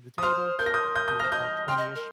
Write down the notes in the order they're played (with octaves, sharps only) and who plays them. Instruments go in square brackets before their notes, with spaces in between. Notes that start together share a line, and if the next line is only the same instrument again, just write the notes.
[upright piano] D#6
[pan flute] C5 [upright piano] C6 F6
[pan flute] A#4 [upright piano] G6
[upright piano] A#6
D#6 G6
D#6 G6
D#6 G6
[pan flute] C5 [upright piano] F6 A#6
[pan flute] D#5 [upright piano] D#6 G6
[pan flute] G5 [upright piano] C6 F6
[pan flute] D#5
A#4